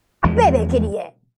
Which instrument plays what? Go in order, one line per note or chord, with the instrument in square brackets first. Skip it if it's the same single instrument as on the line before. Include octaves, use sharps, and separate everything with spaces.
[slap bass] E2 F3 G#3